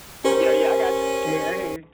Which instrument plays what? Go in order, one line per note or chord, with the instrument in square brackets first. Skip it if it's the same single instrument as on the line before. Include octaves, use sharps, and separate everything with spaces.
[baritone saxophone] C#4 [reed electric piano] G4 A#4 C5